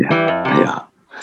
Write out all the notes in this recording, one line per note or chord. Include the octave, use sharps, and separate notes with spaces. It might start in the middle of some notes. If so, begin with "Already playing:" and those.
E3 G3
F2
C3 G3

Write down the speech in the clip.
Ja, ja,